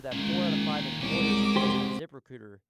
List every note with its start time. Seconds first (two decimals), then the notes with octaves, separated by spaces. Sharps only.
0.12 C#2 A#2 D#3
1.02 C2 G#3 C#4 F#4 A#4 D6
1.56 C3 G4 C5